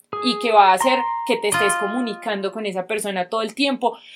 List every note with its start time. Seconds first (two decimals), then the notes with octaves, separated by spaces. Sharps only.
0.13 G#4
0.81 A#5 C6
1.52 F4 D#5